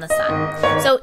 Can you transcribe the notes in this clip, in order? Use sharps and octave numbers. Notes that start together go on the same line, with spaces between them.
D#5
G#2 D#3
G#2 D#3 C#5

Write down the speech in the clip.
the sun. So